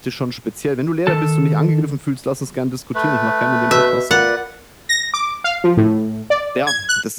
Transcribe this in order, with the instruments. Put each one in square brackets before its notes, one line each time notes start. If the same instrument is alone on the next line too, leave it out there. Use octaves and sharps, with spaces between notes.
[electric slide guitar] D#3 A4 A5
[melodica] A3 B4
[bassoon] B2 [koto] E5
[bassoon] A#2 [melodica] B4 D5 [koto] F#5
[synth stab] A#6
D6
F5
F3
A2
D5
G#6
F#6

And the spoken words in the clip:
das schon speziell. Wenn du Lehrer bist und dich angegriffen fühlst, lass uns gerne diskutieren. Ich mache gerne mit dir einen Podcast. Ja, das